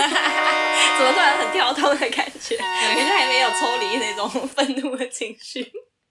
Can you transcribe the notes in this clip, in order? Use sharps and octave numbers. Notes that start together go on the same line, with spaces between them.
D#4 F#4 B4 D5 D#5 F5
F#4 A#5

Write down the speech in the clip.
怎么突然很跳动的感觉？我现在还没有抽离那种 愤怒的情绪。